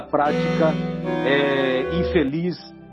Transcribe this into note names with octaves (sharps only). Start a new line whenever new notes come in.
E3 F#3 B3 A4
B3 D#4 F4 F#4 C#5
D#2 B4